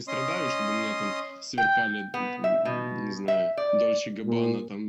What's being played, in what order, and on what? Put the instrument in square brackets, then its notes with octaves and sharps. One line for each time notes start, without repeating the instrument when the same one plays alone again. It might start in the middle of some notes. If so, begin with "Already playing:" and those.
[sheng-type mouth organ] C#4 D#5 C6 D#6
[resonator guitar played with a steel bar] G5
B3
E5
B2
E5
D5
[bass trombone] A#2